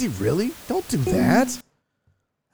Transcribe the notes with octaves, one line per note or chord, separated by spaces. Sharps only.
F#4
F#3
B3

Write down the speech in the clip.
he really? Don't do that.